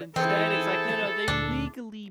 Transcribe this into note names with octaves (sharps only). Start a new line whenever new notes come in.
E3 C4 E4 G#4 A4
D2 A#2 D3 D4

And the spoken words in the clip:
Ma- instead, maybe- it's like, no, no, they've legally